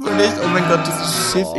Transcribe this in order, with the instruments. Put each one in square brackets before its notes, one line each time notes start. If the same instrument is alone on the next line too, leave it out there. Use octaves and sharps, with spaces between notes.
[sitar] F#2 G3
A#2 D4 D#4
E2 G2 D#3
A2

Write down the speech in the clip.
merkwürdig. Oh mein Gott, dieses Schiff, Boah.